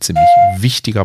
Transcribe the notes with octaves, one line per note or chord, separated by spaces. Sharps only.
F5